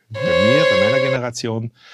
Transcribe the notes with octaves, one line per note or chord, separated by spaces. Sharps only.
C5 C#5